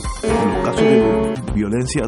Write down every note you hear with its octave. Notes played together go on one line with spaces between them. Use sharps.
A3
D2 A#3
C#3 F#3
D2 A3
C#3 F#3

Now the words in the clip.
en los casos de violencia